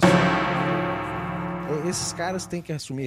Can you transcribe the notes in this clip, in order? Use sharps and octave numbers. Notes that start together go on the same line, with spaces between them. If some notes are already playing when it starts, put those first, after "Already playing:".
C#2 A2 D#3 F3 F#3